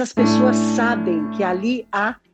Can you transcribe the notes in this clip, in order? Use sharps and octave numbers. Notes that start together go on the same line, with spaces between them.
A2 A3 C#4 D4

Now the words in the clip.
as pessoas sabem que ali há